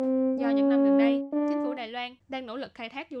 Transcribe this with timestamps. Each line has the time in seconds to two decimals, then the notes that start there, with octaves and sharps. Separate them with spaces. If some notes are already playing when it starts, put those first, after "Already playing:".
Already playing: C4
0.39 C#4
1.33 D4